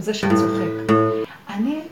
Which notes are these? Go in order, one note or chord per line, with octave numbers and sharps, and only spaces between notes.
G2
A2
A2